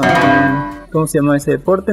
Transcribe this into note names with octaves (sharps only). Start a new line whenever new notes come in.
F#2
F3
B2
G2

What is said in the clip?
Así, ¿Cómo se llama ese deporte?